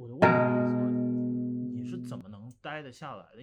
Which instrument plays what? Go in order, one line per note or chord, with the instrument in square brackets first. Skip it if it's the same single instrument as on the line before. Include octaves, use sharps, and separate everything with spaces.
[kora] B2 G#3 A#4